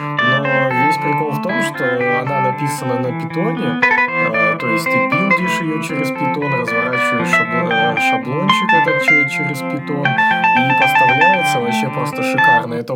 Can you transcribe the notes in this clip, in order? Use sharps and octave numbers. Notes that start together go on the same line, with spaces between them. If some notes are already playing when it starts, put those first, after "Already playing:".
Already playing: D3
A3 D5
C4 C5
F3 A4
D3
A3
D3 E4
C4 F4
D3 G4
G3 A4
D3
C4
E3
E3
B3
B3 B4
A4
B4
E3 C5
E3 D5
E3 C5
C4 C5
E3 D5
C5
A3 B4
E3
C4
F3 A4
F3 B4
B3 D5
B3 D5
F3
E5
F3
D3 G5
C4 G5
D3
A3 C6
A5
D3
C5
C4
F5
F3
C4
F3
A3 G5
A5
F3 G5
A5
C4 G5
A5
D3 G5
A5
C4 G5
A5
D3 G5
A3
D3
C4
E3 A5